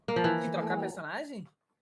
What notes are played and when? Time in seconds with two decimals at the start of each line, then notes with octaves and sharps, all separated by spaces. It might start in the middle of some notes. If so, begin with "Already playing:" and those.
0.08 A#3
0.16 F3
0.24 E3